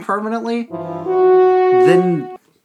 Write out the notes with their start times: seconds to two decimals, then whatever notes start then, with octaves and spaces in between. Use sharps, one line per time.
0.70 G2 E3 F3 E4
1.07 F#4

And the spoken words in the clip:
permanently, then